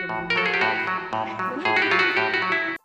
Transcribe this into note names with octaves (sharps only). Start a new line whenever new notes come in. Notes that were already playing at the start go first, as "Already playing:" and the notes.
Already playing: F#4
A2
A#4
F#3 A4
G#4
G4
A2 F#4
F#3
A2
F#3
A2 G#4
F#4
G4
F#3 F4
F#4
A2 G4
F#4
F#3
E4